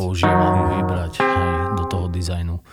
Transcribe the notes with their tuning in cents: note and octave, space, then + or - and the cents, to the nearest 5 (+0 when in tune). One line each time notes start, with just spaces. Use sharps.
D#3 +20 F#3 -25 D#4 -10
C4 +0 G4 +40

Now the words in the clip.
použijem alebo mm-hmm. vybrať hej, do toho dizajnu.